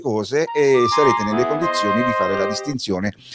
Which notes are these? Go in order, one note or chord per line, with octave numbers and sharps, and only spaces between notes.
A#5
D6
G#5 A#5 C6
B3 E4 G#4
C5 D#5 C6
G4